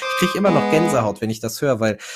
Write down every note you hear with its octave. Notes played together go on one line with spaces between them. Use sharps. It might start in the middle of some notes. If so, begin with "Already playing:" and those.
C5 D6 D#6
G#3 B3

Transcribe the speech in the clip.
Ich kriege immer noch Gänsehaut, wenn ich das höre, weil